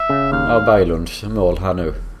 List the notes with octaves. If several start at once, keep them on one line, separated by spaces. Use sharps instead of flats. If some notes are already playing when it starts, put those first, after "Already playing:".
Already playing: E5
C#3
D#2 F5